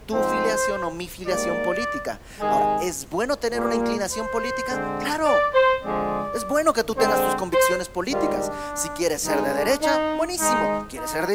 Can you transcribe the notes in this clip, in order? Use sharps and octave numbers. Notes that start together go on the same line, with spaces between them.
G#2 F3 C4 C5
G#2 G3 A#3 D5
C3 D#3 G#3 G#4
A#2 G3 A#3
C5
D3 G#3 C4
D5
C5
D3 F3 G#3 C4 D5
D3 G#3 C4 C5
C5
G#2 D#3 G3 F4
D4
G2 D3 G#3 D#4
D4
D#4
G#2 D#3 G#3 D#4
D#4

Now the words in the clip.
tu filiación o mi filiación política. Ahora, ¿es bueno tener una inclinación política? Claro, es bueno que tú tengas tus convicciones políticas. Si quieres ser de derecha, buenísimo. ¿Quieres ser de